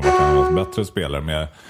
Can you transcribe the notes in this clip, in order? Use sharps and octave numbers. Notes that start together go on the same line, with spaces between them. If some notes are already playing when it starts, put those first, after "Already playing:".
F#4